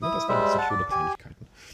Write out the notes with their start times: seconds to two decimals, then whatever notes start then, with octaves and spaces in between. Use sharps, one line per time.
0.02 E4 D#6
0.29 G3 G#3 C5 E5
0.58 F#5 A5
0.70 D5
0.91 G4 G#5